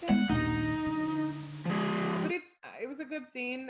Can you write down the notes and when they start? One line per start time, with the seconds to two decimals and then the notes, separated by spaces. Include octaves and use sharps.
0.09 G#3 B3 F#5
0.29 A#1 D#2 D#4
0.86 D3
1.65 F3 G#3